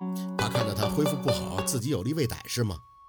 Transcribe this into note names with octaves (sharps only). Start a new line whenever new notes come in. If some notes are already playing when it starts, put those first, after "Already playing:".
Already playing: F#3 C#4
C#4 B4
D5
C#5
F#3 D5
D5
F#3 D5
C#5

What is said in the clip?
怕看到他恢复不好，自己有力未逮是吗？